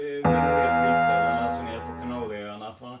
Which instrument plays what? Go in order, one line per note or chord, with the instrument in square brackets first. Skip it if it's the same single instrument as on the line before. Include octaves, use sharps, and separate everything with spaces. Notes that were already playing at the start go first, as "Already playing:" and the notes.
[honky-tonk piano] E2 [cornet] F5